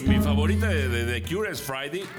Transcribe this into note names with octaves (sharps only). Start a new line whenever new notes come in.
F2 G#3 A3